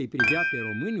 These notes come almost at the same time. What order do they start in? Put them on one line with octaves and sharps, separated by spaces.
G6 D7 D#7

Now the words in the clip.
îi privea pe românii